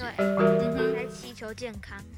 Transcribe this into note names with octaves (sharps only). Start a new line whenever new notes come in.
G3 G4 D5
E3 G3 F#4 A#4 E5
F#4 A4